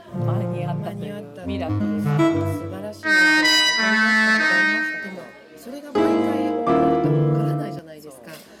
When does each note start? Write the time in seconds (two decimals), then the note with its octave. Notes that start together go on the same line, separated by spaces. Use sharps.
0.11 A#2 D3 F3
1.44 F2
1.68 G#2
1.80 G#3
2.04 D3
2.19 E4
2.34 G2
3.06 D#4
3.44 B5
3.78 A3
4.39 D#4
5.95 G#2 A#3 E4 G#4
6.67 D#1 E4 F4 D6
7.04 D3 E3